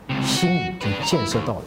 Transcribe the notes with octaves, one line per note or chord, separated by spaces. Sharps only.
C#2 C3
F#4
D4 B4
C#3 A#5
E4
D#2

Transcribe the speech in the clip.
心里就建设到了。